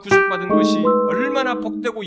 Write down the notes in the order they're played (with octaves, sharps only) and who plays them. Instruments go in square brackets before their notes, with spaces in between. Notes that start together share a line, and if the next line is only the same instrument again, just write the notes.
[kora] G4
[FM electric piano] G#3 A3 D#4 [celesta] D#5 C#6
[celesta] B4 C6 E6